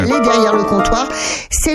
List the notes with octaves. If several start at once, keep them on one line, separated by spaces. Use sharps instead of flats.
A#4 D5 E5
A3
D#4 A5 D6
D#5 F5 D#6
D#5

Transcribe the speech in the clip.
elle est derrière le comptoir. C'est